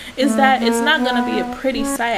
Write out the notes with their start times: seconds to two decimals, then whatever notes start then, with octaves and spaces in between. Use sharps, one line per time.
0.20 A#3
0.25 A3
0.58 A#3
0.96 B3
1.72 C#4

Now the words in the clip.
is that it's not going to be a pretty sight.